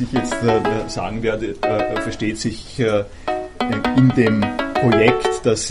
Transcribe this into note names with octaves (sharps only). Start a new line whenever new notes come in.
B3 D#4
C#4 E4
F#4 A4
E4 G#4
D#4 F#4
D#4 F#4
C#4 E4
D#4 F#4
B3
C#4
B3 D#4
C#4
B3
C#4
B3 D#4
C#4 E4
D#4 F#4
E4 G#4
F#4 A4
F#4 A4